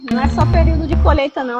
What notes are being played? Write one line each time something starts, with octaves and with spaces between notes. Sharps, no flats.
A#3
D#2
A#2
C#2
D2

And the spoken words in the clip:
Não é só período de colheita, não.